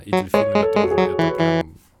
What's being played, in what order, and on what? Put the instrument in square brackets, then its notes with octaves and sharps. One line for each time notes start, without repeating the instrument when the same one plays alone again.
[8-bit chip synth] F#3
[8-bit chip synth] G#3 [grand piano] C#5
[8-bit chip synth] G#3
[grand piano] A4
[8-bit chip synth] G#3
[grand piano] F#4
G#4
[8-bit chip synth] F#3
[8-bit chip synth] E3 [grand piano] B4
[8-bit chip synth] E3